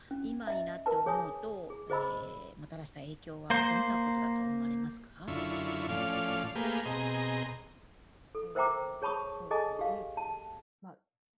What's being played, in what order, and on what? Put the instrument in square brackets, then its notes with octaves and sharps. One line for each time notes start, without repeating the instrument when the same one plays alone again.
[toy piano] C#4
D#5 E5
A#4 B4 A5
G#4 C#5 G#5 D#6
G#4
G#4 C5 D#5 B5 E6
[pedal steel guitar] A#3 C5
[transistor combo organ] F#2 D3 E4 F4 C#6
A2 F3 C#4 D5 F5 F6
A3 A#3 G4 G#4 B4 F5
B2 C4 G#4 D#5 A#5
[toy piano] A4
A#4 C5 E5 G5 A#5 D6
G#4 C#5 A5 B5 C#6 D#6
G#4 A4 D#5 G#5 A5
G4 F5
A5